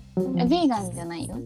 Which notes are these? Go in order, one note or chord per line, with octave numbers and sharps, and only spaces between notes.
F#3
C4
F3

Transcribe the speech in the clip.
えヴィーガンじゃないよ。